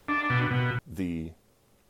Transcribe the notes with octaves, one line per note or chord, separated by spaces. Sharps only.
D4
B2
B2